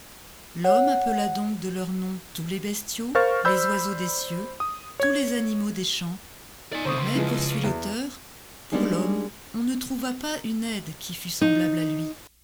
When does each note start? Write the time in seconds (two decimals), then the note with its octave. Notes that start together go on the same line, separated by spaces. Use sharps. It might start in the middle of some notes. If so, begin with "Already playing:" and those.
0.64 C#5 F#5
3.15 A#4 C5 F5 C#6 F6 A6
3.45 C5 D5 B5 E6 G6
4.60 D#6
5.00 C#5 G#6
6.73 D#4 D5 G#5
6.85 D2 C3 C5 C#6 D#6
6.98 C#2 C6
7.15 E3 F3 G#3
7.64 E2
8.72 G3 G#3 A#3 D4 D#4 G#4
11.41 D#4